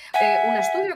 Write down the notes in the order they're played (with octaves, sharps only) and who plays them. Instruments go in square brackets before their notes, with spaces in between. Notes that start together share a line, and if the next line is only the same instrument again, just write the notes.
[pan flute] E5 [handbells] F#5 G#5